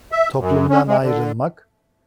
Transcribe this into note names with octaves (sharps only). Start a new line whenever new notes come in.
E5
F#2
C#4
G#3
D3